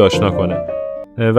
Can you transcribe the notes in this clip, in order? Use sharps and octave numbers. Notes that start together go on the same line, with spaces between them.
B4
F2 D3 F3 A#4 C5
C5 D5
D5 E5
C#5 D#5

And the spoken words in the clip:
آشنا کنه. و